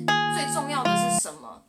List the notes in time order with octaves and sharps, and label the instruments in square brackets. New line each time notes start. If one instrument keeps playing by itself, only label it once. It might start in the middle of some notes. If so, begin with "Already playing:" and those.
Already playing: [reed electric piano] D#3 A#3 F4
[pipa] G#4
[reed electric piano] C#3 F3 G#3 [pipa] F4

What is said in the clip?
最重要的是什么？